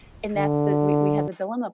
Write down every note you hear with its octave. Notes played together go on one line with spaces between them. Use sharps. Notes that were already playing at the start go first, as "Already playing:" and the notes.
D3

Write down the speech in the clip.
And that's the, we, we had the dilemma.